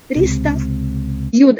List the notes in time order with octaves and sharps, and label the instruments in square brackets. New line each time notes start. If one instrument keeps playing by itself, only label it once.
[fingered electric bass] C#2 C3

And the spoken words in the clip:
300, юд